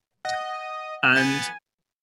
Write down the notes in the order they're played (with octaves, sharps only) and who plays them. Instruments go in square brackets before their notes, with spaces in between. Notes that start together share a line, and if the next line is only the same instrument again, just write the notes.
[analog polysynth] D#5 [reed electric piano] F#5
[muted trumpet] B3 [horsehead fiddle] G#5 [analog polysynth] A6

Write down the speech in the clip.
And